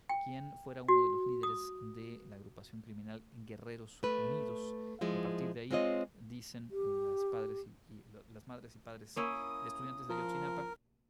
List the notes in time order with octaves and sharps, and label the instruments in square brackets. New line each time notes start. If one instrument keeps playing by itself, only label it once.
[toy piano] G5
F#4
D#6
[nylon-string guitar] A3 B4
F3 G#3 E4
G#3 C4 F4 C#5 D#5
[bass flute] G4
[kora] A#3 C#4 E4 [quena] D#6
[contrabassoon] F3 [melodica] A#4